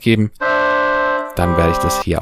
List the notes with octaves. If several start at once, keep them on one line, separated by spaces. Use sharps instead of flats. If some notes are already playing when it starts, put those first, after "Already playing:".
D4 C5 E5
G3 C4 G4